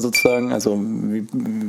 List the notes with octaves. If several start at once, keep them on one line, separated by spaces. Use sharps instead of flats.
D7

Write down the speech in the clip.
sozusagen. Also wie,